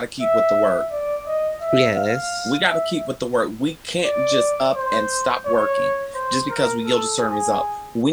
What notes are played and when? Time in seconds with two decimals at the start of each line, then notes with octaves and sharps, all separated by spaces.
0.21 E5
0.91 D5
1.27 D#5
1.61 E5
1.96 F5
2.65 E5
4.05 D5
4.76 C5
5.46 C#5
6.14 C5
6.50 A#4
6.84 A4
7.19 G#4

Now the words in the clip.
to keep with the work. Yes. We got to keep with the work. We can't just up and stop working just because we yield a certain result. We